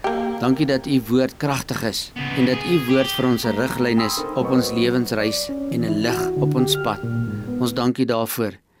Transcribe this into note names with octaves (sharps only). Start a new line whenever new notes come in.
A#3 G4
C#3 B3
G#4
G4
A3 A#5
G5 G#5 B5 C6 D#6 E6
C4 D#4 A4 A#4 D#6
F#3 B3 C4 A4 D#5 C#6
D5
C#4
E3
E4
F#4
D3
G4
F6
A#2
G#2
B3